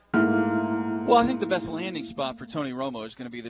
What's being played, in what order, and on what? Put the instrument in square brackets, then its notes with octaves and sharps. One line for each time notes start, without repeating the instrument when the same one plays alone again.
[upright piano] G#2 [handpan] A3 A#3 [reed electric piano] E4 F6